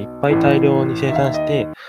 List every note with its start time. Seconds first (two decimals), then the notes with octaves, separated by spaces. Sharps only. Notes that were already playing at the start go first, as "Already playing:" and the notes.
Already playing: B1 B2
0.29 A1 A2 E3
1.08 D#3 E5
1.13 D#2 F5
1.24 E5
1.34 D#5